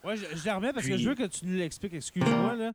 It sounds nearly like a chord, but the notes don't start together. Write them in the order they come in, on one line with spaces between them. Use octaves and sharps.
C3 A#3 G3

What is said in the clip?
Oui, je, la remets parce que je veux que tu nous l'expliques. Excuse-moi.